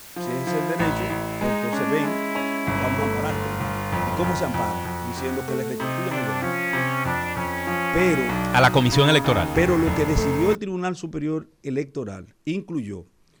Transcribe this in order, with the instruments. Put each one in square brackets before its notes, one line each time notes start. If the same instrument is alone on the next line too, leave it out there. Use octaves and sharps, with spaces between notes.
[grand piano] F3 [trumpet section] E4
[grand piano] F3
A1
A1
[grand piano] G#3 [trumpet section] D#4
[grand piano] C#4 [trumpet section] D4
[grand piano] G#3 [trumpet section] E4
[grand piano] C#4
G1
A3
[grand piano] G1 [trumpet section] F4
[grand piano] G1
F2
F2
[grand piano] F2 [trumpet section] F#4
[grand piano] F2
C3
A3
[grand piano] C3 [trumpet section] D#4
[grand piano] C3 [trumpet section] D4
[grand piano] F3 [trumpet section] C#4
[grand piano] C3
[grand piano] F2 [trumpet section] D4
[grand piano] F2 [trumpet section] C#4
[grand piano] F3
B1
[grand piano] B1 [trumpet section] D4
[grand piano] B1 [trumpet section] D#4
[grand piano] C#3 [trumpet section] D#4
[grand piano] D#2 [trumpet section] D#4
[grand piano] F1 [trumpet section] C#4
[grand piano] F1 [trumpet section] D4
[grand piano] A3 [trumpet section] D#4